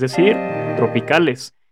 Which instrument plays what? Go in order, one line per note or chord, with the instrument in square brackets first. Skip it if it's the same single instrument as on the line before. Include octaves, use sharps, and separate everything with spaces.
[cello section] F#3 C4 [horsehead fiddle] G4 D#5 [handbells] D5 F5 A5
[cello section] A#2 D#3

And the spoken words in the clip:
decir, tropicales,